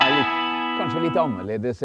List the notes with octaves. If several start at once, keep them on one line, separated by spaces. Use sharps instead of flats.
B3 E4 G#5 A5 B5